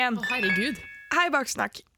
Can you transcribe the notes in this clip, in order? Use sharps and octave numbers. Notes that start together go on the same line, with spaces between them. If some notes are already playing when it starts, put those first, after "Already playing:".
A6
D#7
E7
G#6
C#7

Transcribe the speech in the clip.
en! Å, herregud. Hei, Baksnakk.